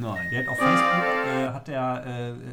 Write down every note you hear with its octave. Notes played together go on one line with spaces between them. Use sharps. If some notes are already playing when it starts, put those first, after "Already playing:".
A#6
C4 G#4 D5 F5
A4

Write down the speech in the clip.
Nein. Der hat auf Facebook, äh, hat der, äh,